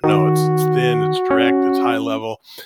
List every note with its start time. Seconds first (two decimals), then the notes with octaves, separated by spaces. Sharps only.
0.04 D#3 F#4
1.31 C#4